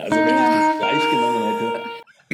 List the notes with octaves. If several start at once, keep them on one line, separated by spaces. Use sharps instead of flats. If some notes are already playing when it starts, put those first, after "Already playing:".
D#4
A#4